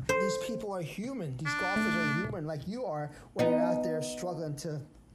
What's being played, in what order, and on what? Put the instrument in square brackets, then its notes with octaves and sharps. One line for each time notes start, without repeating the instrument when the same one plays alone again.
[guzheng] C5
[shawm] D4
[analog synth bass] A3
[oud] B3 D#4